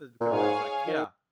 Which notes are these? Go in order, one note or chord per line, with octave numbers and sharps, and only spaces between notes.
A#2
G#2 G#4 C#5 F5 G#5
D#3